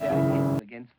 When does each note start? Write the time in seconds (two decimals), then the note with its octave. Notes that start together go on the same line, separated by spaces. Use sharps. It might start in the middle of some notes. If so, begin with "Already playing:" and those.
Already playing: G#1 E5
0.10 F#2 C#3 E3
0.30 G#1